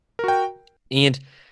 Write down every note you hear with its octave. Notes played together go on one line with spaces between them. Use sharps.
F#4 A#4 G5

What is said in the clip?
And